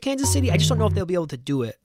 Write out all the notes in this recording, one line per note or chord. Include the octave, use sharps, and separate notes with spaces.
F#2
D#3
F#2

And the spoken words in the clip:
Kansas City. I just don't know if they'll be able to do it.